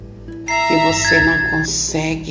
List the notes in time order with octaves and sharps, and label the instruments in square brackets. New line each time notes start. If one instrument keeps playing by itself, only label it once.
[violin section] E5 A#5 [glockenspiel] C7
[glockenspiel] G#6 A6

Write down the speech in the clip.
que você não consegue